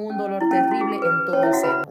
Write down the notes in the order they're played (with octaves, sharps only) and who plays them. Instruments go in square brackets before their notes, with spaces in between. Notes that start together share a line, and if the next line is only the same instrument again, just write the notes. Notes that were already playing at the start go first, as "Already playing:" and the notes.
[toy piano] C#4
E4
C#4
E4
F#4
G#4
G#4
B4
C#4 C#5
E4 E5
F#4 F#5
B4 B5